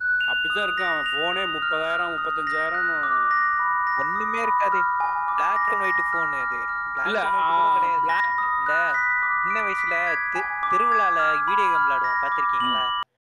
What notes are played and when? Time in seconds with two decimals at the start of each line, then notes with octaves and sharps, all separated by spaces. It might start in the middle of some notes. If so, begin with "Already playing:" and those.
Already playing: F#6
0.21 F7
0.50 D#6
0.78 A#6
1.06 F7
1.33 D#6
1.62 F6
1.90 F6
2.18 D#6
2.47 A#6
2.74 F#6
3.03 D6
3.31 A#6
3.59 B5
3.87 A#6
4.15 D#6
4.44 B5
4.72 F6
5.00 G#5
5.28 D6
5.56 A#6
5.84 A#6
6.13 F6
6.41 F6
6.69 F6
6.97 F6
7.25 B5
7.53 B5
7.81 B5
8.09 A#6
8.38 D#6
8.66 F#6
8.94 B6
9.23 D6
9.50 D7
9.79 B6
10.07 G#6
10.35 G#5
10.63 D6
10.92 G#6
11.19 F6
11.48 B5
11.75 F6
12.04 A#6
12.32 D6
12.60 F#7